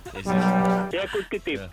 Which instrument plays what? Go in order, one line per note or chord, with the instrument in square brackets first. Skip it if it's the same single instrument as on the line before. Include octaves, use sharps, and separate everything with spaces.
[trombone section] B1 G3 [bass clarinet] F#3